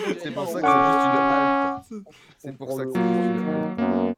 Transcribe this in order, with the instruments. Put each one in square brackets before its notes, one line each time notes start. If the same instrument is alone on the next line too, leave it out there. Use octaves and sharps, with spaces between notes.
[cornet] C#4 [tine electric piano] F#5 C#6 D6
[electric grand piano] F#3 A#3 [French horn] F4
[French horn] D#3
[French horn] F#2 [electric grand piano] A#3 B3